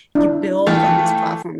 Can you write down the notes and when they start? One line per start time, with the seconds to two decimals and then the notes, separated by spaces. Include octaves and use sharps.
0.15 D4 E4
0.67 E3 A3 F5 G5 A5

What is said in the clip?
you build on this platform.